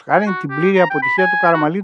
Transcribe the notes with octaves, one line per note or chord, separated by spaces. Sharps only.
G#5
F#4
G4
A#5
G5
B5
G#5
F#4